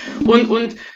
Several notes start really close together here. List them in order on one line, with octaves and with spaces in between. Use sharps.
D4 A3 A#3